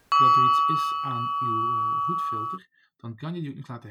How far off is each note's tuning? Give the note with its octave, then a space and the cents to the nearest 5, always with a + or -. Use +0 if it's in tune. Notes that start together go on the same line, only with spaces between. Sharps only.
C#6 +45 E6 -40